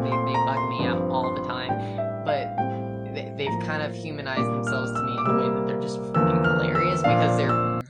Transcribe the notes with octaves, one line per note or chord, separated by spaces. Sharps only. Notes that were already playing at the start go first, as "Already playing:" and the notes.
Already playing: A#2 A3 C4
C6
A#5
C6
G2 F3 C4
C6
A2 G3 D4 G5
E5
F5
A2 G3 C4 G5
A2 F3 A#3 A#5
A#2 G3 A#3 D4 D6
F6
E6
D6
C3 G3 A#3 E6
E2 D3 F3 A#3 E6
F6
E6
A#2 F3 A#3 D4 F5
E6